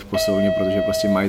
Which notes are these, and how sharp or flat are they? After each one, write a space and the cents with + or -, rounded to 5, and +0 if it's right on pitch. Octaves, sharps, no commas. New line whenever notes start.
E5 -45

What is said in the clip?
v posilovně, protože prostě mají